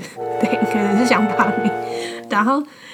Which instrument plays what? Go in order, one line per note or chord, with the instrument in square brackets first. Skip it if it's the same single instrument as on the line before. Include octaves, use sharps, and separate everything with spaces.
[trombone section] A#2 [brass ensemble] G#4 A4 F#5